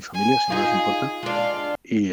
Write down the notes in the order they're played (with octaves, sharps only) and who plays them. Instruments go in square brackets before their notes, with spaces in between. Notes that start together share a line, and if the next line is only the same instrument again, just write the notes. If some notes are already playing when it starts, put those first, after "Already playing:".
[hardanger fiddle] G#5
[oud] D#4 F4 [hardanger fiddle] G#4
[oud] G#3 D4 [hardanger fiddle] F4 F5